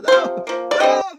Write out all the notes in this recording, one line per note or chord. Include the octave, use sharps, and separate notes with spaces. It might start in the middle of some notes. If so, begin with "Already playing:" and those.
C5
C3 F3
F3 A#3
D5
D3 G3 C4 D#5